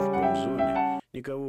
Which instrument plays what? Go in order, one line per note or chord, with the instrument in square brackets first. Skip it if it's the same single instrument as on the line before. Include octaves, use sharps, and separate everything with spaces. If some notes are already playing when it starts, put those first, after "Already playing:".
Already playing: [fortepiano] C#3 G3 C#4
[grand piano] F#5
E5 G5
E5 G5
F#5 A5